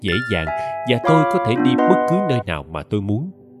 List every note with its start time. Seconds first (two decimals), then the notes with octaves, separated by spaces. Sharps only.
0.08 F6 A6
0.47 E5 G#5
1.04 F4 C#5 F5 B5 D6 F6
1.56 B3 D4 F4
1.78 B4 D#5 F#5 C6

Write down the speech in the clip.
dễ dàng và tôi có thể đi bất cứ nơi nào mà tôi muốn